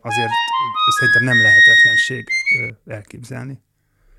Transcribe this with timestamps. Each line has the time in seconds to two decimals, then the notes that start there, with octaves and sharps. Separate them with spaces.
0.09 G#5
0.31 A#5
0.53 C6
0.74 D#6
0.97 G#6
1.30 A#6
2.30 C7
2.46 C#7